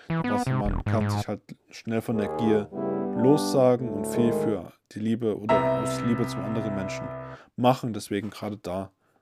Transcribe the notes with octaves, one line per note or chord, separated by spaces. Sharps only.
E3
B3
C3
E1
G#2
G#2
D#2 G#4
G2 C#3 G3 A3 B3 E4
D4
D2 A2 A3
D#3 G#3
C2 C3 B3 E5 A#5 E6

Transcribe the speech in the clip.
Der Wassermann kann sich halt schnell von der Gier lossagen und viel für die Liebe oder aus Liebe zum anderen Menschen machen, deswegen gerade da